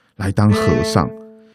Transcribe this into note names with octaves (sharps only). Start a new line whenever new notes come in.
A3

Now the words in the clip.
来当和尚，